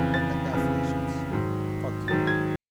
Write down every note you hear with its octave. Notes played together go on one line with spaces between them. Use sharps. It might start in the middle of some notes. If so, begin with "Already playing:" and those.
Already playing: F2 C#3 E3
A6
F2 C#3 E3
G#2 D#3 F#3
G#2 D#3 F#3 A6
G#6